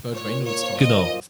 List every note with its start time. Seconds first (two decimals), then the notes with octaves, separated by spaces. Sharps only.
0.12 A#2 C#5
0.28 A#2
0.46 A#3 C#5
0.63 F3
0.79 A#2 D#5
0.96 A#2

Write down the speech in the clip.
Burt Reynolds taucht Genau, auf.